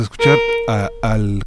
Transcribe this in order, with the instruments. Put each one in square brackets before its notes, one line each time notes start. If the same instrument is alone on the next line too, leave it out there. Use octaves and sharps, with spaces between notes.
[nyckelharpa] A#4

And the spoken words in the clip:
a escuchar al